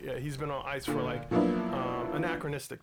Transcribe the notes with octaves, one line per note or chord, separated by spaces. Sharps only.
A#2 D3
F3 F#3 A#3 B3 D4 E4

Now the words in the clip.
Yeah, he's been on ice for like um, anachronistic.